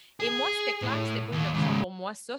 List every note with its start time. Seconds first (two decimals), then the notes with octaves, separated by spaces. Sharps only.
0.20 G#4
0.82 A2
1.32 D#2
1.54 G#2 C#3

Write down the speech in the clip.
Et moi, c'était clair que c'était pas une option pour moi, ça.